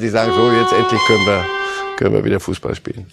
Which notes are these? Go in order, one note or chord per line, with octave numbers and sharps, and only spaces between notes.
F#4
C6
G4